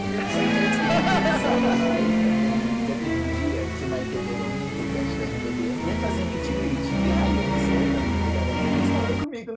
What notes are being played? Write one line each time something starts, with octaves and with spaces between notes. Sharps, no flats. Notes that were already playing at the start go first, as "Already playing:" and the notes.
Already playing: G2 G4
A2 E3 G#3 B3 G#4
C2 C3 E3 A3 A4
F#2 D#3 F#3 A#3 B4
D2 C3 F3 A3 F4
B2 G3 A#3
E2 C3 D#3 E4
A2 E3 A3 F#4
F#2 D3 G3 G#4
C#2 C#3 E3 G3 A4
B2 G#3 B3
E2 C3 E3 A3 A#4
D2 C#3 E3 B4
D2 C3 E3 G3 A#4
C#2 C#3 E3 G3
E2 B2 G3 A#4
F#2 D#3 G3 A#3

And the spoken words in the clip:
O importante é o saquinho de sal. Mas também já teve um dia que Maite Peroni, integrante do RBD, ia fazer um meet and greet. E Rayane Zoda, minha melhor amiga, estava comigo.